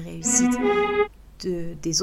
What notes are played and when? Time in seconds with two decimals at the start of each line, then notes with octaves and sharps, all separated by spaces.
0.25 B3
0.64 G#4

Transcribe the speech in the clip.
réussites des